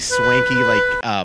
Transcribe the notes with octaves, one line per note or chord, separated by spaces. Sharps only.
B4
B4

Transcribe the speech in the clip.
swanky like uh,